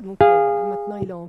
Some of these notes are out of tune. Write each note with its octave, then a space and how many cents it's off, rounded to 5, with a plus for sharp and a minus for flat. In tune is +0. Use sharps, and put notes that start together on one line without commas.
G#4 -25 F5 +0